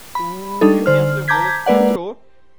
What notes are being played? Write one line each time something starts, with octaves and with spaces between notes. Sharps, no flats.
B5
G3 D4 D#4 A4
D3 C5 F6
A5 A#5 D6 G6 G#6 B6
G#3 A#3 B4 D5 F#5